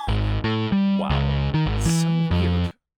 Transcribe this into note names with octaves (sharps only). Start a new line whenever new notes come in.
G#1
A2
G3
C#2
D#3
G#1
E3
F2